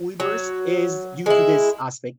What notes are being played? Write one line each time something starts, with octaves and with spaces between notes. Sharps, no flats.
F#3
G#3 E4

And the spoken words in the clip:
Uyghurs is due to this aspect.